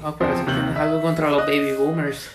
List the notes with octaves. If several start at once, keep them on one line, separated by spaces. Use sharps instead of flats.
E2 F3 C4
D#2 C3 G6 F#7
E5
D#5 F#6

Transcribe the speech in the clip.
No, parece que tienes algo contra los baby boomers.